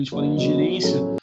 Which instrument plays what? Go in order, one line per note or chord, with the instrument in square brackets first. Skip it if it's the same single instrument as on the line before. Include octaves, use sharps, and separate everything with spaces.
[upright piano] F#1
E2 B2 F#3
B1
A2 F#3 A3 C#4